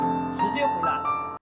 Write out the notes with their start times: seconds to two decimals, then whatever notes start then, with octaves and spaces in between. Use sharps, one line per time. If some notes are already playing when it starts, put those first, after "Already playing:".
Already playing: F1 F2 D3 A3 C4 A5
0.39 A#5
0.62 A5
0.83 E6
1.05 D6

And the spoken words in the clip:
直接回来。